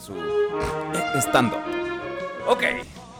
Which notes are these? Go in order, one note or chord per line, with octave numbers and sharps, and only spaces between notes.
G#4
D#3
F5
D#4
F4
C#5
B3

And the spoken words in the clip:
su stand-up. Ok,